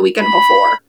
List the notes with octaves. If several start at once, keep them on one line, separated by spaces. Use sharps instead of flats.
B5